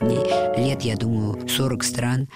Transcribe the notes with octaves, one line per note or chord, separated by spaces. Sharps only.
G#2 F#3 A4 C#5
A4 C#5
C#5 F5
F#2 C#3 G#3
B2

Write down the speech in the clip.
дней, лет, я думаю, 40 стран